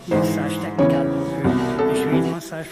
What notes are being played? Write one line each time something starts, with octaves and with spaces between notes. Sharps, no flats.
G#2 E3 C5
E2 C#3 E3 C#5
C2 B2
A4
C3 E3